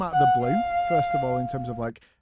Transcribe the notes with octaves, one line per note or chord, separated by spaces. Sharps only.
F#5
F5